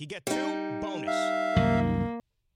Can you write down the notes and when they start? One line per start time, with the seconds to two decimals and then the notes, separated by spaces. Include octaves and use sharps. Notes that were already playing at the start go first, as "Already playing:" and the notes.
0.27 G3 D#4
1.07 E5 F5
1.56 C2 F#2 D#3 A#3